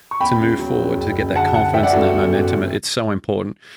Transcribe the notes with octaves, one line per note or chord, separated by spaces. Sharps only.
C#6
E2 G5 B5
C#3
F#3
C#3
F#1
F#1
D3 F#5 A5
F#1 F#5 A5
E3 E5 G5
D5 F#5
F#2 F#4 A4
G1
C#3
A3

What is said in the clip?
to move forward, to get that confidence and that momentum. It's so important.